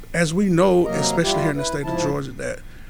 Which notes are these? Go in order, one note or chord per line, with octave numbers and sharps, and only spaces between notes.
C3 F#3 A#3 A#4 D#5 A#5
G3 E4 F4 G4
E4 B4
G#2 F3 E4 A5